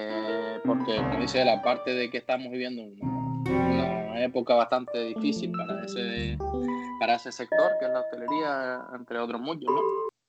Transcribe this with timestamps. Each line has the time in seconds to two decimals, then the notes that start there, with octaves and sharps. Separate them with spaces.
0.10 E4
0.28 A#4
0.65 C3
0.80 B5
0.97 C2
1.12 C#4
1.35 G5
1.63 D5
3.02 B2 D#3 C4 A#5
3.46 F1 F3 G3 C4 F#4
4.88 D5
5.16 A3
5.36 F3
5.54 E6
5.70 G3
6.17 D2
6.40 G4
6.54 B3
6.68 B5
7.52 E4 D#5
8.28 B5
9.68 G4 A4 B5 C6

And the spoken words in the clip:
porque, como dice él, aparte de que estamos viviendo una, una época bastante difícil para ese, para ese sector, que es la hostelería, entre otros muchos, ¿no?